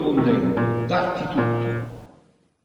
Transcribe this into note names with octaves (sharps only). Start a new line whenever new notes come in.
C3 D#3
C3
C3
A#2
A#2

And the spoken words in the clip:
contento, darti tutto.